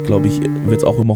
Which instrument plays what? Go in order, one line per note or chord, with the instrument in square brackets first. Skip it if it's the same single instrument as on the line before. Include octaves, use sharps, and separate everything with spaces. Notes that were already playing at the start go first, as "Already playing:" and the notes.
Already playing: [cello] D3 [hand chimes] A#4
[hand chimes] D4
D4
A#4